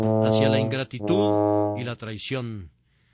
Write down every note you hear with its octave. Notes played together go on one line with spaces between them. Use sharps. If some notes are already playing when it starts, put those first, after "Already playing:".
Already playing: A2
G#2